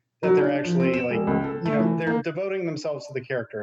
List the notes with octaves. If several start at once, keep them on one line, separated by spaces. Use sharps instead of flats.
F#3
D4
F3
C4
E7
E1
C#2
A4
A3
E3
A#3